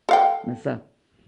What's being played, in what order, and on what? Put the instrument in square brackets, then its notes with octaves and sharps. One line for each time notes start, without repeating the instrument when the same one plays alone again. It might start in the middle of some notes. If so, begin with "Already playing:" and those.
[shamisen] A4 F5 G5